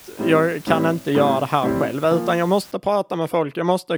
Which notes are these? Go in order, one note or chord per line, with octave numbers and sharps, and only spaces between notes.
A2 G3 C4 E4
A2 G3 C4 E4
A2 G3 C4 E4
A2 G3 C4 E4
A#2 F3 A#3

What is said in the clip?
jag kan inte göra det här själv utan jag måste prata med folk, jag måste